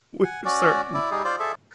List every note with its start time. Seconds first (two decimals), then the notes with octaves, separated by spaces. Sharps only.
0.24 F#5 G#5
0.45 C#4 F#4 D5
0.94 E4 D5
1.11 G3 D#4 G#4
1.24 F4 C5 D5
1.40 G#4 A4 E5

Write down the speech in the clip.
we're certain.